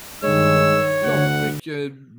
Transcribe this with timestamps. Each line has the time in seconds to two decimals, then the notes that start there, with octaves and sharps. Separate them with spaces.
0.23 G2 D#3 G#3 C#5 E6
1.05 D2 D3 F#5